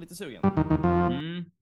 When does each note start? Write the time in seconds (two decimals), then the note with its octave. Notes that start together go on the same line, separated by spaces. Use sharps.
0.43 G2 G3
0.57 D#2 D#3
0.70 D#2 D#3
0.83 F2 F3